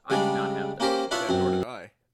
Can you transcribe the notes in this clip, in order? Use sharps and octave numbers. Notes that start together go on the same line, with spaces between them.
C#3 G3 G#3 D4
A#3 C#4 G4 A#4 C5
D4 E4 F4 B4 C#5 E5
F#2 C4